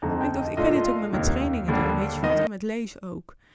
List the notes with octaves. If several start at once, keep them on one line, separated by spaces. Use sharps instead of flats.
F2 D3 A3 D#4 A#5
G5
D#5
A#2 A3 D4 F4 D#5
F5
F1 D#2 D#3
D#2 D3 G3
D#3 D#5